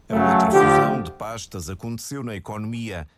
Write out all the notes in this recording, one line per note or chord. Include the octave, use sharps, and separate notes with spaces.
C#3 F#3 A3
D3 F3 A3 G4